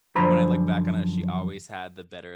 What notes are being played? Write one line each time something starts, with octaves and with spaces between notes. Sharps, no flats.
F#2 D3 F3 C5 A#5 B5